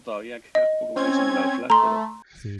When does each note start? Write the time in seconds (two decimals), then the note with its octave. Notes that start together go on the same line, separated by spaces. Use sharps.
0.55 D#5
0.96 C4 C#4 G#6
1.70 A3 A#5 C6